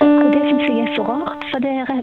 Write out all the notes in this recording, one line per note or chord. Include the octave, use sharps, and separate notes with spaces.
D4